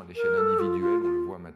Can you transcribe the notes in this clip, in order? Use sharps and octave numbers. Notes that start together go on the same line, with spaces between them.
A#4
A4
F4
F4
F4